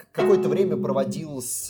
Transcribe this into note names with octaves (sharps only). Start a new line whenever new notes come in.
C2 G#3 F#4 E5